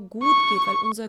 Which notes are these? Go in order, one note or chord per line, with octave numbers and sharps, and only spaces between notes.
C#6